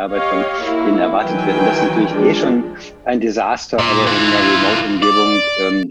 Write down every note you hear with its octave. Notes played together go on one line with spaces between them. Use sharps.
G4 C#5 D#5 F5
A#3 E4 F#4
D#3 E3 F#3 B4 G5 G#5
F3 G#3 D4
A#2
E3 F4
D5